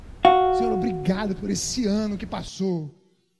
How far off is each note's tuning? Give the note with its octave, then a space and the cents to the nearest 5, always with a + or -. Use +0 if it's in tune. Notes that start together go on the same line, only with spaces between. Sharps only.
F#4 +0 F5 +0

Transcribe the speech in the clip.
Senhor, obrigado por esse ano que passou.